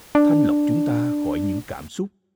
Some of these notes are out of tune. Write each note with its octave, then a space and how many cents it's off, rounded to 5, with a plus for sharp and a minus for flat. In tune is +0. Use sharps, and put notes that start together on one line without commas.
D4 +5